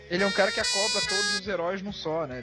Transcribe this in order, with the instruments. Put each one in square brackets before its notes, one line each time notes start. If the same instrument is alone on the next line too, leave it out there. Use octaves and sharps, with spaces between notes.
[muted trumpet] A#4
B4
G#4